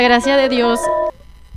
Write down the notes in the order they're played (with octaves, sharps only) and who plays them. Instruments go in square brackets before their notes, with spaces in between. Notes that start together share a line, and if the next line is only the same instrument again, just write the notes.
[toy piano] F4
C#5 F5
A#4 F5
F5
F4
E5
F4 D#5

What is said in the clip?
gracia de Dios,